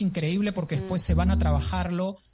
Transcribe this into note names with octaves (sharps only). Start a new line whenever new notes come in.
D#2